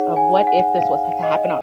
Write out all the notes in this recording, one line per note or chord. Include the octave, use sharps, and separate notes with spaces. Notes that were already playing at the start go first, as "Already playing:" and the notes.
Already playing: D#4 G#4 C#5 F#5
G#5
F#5
F5
D#5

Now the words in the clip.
of what if this was to happen on